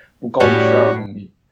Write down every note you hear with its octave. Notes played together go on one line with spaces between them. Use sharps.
A2 G3 C#4 F#4 G4